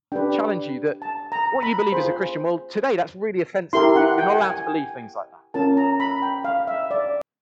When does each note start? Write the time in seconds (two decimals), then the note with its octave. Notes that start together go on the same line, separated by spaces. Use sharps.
0.12 D4 G4 B4 G5
1.02 A5
1.32 A#5
1.63 B5
1.92 F4 G#4 C5
3.73 E4 G4 A#4 C6
3.96 F#5
4.18 G5
4.41 G#5
5.54 C#4 F4 A#4 A5
5.77 A#5
6.00 B5
6.22 G5
6.44 F5
6.67 E5
6.91 D5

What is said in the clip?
challenge you that what you believe as a Christian, well, today that's really offensive. You, are not allowed to believe things like that.